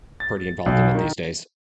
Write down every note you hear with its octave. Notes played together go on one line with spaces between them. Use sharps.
A6
B1
D#3